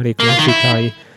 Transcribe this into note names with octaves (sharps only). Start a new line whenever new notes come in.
A#3
F4
D#3
E4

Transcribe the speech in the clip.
arī klausītāji,